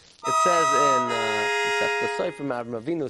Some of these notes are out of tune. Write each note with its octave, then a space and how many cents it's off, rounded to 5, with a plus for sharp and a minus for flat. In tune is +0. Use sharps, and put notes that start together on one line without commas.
E5 -25 A#5 +45 D#6 +15
G#4 +0 F5 +5 A#5 +10